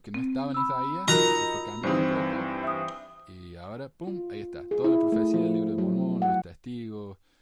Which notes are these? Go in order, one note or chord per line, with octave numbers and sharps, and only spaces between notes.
C4
B5 E6
D#4 F4 F#4 A#4 A#5
G2 E3 C4 D#4 C5
E5 D#6
F4
G#4
E4
A3
F3
F#3
F#5